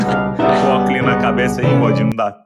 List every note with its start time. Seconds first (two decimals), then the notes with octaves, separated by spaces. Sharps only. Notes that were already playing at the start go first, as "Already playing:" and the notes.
Already playing: C#2 B2 G3 B3 D#4
0.09 F5
0.39 C#2 B2 G3 B3 D#4 E5
1.01 C#2 B2 G3 B3 D#4
1.63 C3 E3 A3 C#4 D5
1.83 D5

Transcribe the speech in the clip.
com o óculos na cabeça aí, Modi, não dá.